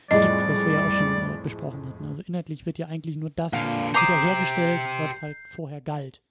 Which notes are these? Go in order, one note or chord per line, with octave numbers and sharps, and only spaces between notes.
F2 A2 G3 G#3 D5 D#5
A#2 D3 F5
G4 C5 A#5 D6 D#6 G6 C7